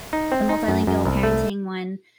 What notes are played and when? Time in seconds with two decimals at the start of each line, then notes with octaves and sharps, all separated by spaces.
0.13 D#4
0.32 C4
0.49 D#4
0.68 F#2
0.87 F#2
1.05 C2
1.23 A3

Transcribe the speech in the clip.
the multilingual parenting one,